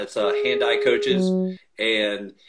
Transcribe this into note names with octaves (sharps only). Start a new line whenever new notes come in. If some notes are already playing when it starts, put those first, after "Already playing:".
G#4
F#3